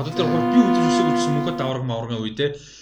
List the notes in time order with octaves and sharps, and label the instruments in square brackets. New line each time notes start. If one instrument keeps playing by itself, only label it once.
[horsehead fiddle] B3 F4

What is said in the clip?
Одоо тэр би үзэж өсөг үзсэн мөнхөд аварга маваргын үе тэ